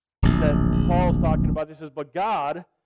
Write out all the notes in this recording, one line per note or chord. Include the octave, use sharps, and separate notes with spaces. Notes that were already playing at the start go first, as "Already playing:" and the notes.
D1 A#1